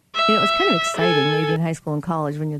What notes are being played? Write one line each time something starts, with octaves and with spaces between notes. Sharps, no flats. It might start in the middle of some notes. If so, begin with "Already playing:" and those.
E5
A4 G#5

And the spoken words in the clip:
You know, it was kind of exciting maybe in high school and college when you're